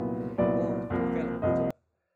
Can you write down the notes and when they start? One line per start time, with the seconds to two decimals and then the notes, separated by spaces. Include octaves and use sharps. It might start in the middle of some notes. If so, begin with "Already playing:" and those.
Already playing: C2 A#2 F#3 B3 E4
0.38 C2 A#2 F#3 B3 E4 D5
0.90 C2 C3 F3 A#3
1.42 C2 C3 F3 A#3 D#5